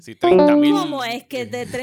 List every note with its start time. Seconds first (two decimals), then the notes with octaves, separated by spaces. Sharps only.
0.24 F4
0.31 F#3
0.39 D4